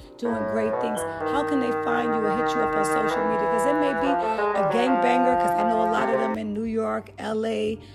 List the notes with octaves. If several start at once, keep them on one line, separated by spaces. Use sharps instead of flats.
A2
B2
E3
D#3
E3
F3
A3
G#3
G3
F#3
F3
C3
C3